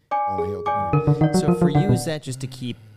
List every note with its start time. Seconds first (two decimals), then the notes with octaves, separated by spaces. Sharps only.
0.11 D5 G#5 D6
0.38 G#4
0.66 D5 G#5 D6
0.93 D3 A#4
1.07 D3
1.21 D#3 D5 F#5
1.34 F#3
1.48 F3 A#4
1.62 F3
1.75 D3 D5 F#5
1.89 B2